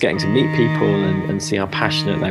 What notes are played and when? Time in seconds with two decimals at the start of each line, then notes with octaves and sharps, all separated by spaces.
0.13 D#3
1.70 D#3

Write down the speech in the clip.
getting to meet people and, and see how passionate they